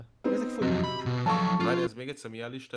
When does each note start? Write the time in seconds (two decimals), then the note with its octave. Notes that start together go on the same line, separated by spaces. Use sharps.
0.24 B3 C4 D#4
0.62 F2 C3 F#3 C4 F#4 D#5
0.84 B5
1.06 B2
1.26 F3 F#3 A4 A5 C#6
1.60 C#4 F4 A4